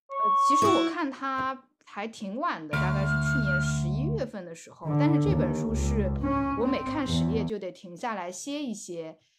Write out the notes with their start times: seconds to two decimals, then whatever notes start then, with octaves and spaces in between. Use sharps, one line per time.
0.11 C#5
0.62 E4 F#4
2.73 D2 F6
4.84 D3
5.26 D#2
5.68 C#2
6.22 C#4
6.62 C4
7.08 E2